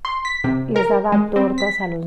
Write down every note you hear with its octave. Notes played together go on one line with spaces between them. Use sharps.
C6
B6
C3
A#4
G#3
C4
B6